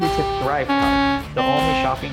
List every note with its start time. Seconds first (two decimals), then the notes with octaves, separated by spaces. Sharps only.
0.01 G4
0.69 C#4
1.37 C4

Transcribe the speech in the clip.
you to ThriveCart, the only shopping